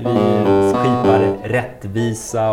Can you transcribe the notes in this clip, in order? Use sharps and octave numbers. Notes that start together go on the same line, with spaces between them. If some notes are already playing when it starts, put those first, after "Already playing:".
B2
G#2
G2
B2
G2